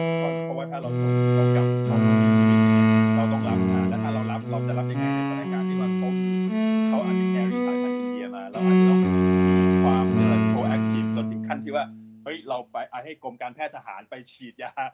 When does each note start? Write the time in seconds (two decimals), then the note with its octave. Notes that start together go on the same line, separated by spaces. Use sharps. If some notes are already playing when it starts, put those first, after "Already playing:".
Already playing: E3
0.87 B2
1.89 A2
3.43 F#2
3.94 A2
4.45 B2
4.97 C#3
5.48 F#3
6.51 A3
7.03 F#3
7.53 B3
8.57 F#3
9.08 F#2
10.10 A2
10.62 A2